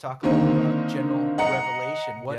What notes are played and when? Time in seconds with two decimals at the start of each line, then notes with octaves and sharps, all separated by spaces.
0.23 D3 D#3 A#3 C4 D#4
1.38 D#5 F#5 A#5 C#7